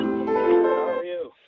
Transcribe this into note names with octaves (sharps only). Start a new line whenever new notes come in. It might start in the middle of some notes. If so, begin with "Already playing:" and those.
Already playing: A2 G3 C4
A4
B4
F4 A4
A4 C5
C5